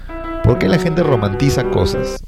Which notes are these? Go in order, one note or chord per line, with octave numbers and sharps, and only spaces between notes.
E4
E4
E4
F#3
F#3
F#3
B2
B2
B2
B2
G3
G3
C4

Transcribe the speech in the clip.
¿Por qué la gente romantiza cosas?